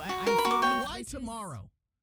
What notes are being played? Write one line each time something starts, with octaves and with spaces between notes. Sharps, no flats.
F#4
A#4 A#5
B5
F#4
D6
C#5 G5